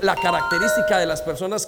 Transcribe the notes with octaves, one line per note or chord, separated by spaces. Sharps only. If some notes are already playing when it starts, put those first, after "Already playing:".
A#5
C6
F6
F#6
D#5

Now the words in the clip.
la característica de las personas